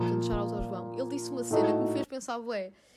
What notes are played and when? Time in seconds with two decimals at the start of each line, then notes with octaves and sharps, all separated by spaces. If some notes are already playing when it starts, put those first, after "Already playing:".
Already playing: A#2 F3 A#3
1.51 A2 A3 D#4 F#4